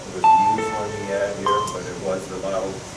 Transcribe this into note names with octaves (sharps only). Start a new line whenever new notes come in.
A5
A4
C6